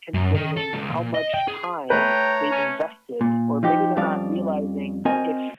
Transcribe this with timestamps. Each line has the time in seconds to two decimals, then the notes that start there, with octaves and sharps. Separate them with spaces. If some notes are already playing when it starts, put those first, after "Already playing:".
0.14 F#2
0.35 D#3
0.57 A4
0.74 C#2
0.92 A#2
1.15 D#5
1.34 G5
1.48 G#4
1.90 A3 B4 C#5 G5 A#5
2.52 C#4
3.21 A#2
3.63 F3 D#4 G4
3.97 F2 F3 G3 C#4 D5 F5
5.05 C4 F#4 A#4 D#5 G#5